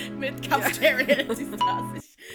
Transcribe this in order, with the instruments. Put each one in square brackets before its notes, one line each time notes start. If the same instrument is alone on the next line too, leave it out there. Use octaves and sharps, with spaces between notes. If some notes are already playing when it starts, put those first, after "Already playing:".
Already playing: [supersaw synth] B2 G#3 C#4 E4
[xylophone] B5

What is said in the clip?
mit Kampf der Reality Stars. Ich,